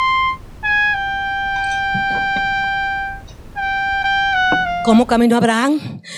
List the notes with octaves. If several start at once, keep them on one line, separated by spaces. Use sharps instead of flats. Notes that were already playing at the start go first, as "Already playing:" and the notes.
Already playing: C6
G#5
G5
G5
G5
F#5
F5